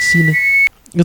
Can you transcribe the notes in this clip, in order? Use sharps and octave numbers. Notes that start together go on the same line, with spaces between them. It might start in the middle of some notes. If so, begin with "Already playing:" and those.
Already playing: B6
C#7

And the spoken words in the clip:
si, né? Eu